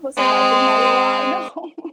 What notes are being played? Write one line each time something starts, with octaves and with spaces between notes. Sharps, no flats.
G#3 C4